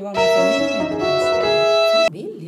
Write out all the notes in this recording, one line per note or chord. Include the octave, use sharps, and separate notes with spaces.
A#4 E5
C#4
C#4
D#4
G#4
F#4 E5
B4
A#4
G#4 E5